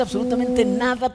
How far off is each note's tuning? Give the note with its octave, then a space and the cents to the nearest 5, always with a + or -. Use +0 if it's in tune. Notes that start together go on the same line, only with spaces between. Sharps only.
B3 +20